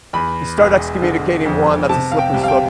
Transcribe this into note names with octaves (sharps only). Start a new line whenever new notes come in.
E2 B5
E1
D3
F2
C3 A5
F5
G5
C2
F5
G5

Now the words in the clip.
You start excommunicating one, that's a slippery slope.